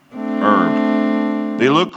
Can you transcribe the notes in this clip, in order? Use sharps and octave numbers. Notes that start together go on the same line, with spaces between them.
A3 C4 D4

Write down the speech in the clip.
herb. They look